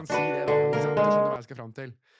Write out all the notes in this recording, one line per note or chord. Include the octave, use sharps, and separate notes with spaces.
D4 F#4 B4
D3
A#3 A#4
G#3